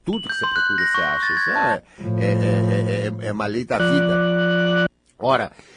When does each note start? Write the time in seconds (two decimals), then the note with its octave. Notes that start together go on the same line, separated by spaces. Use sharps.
0.13 F#7
0.29 G6
0.44 C6
0.56 F#6
0.78 A#6
0.95 C#6
1.23 A6
1.37 G#6
1.56 A5
2.01 A2 F3
3.80 F3 D5 F#6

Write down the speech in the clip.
Tudo que você procura, você acha. Isso é, é, é, é, uma lei da vida. Ora,